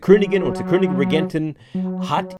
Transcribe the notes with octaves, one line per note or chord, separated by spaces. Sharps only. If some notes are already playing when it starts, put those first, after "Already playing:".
F#3
F#3
F#3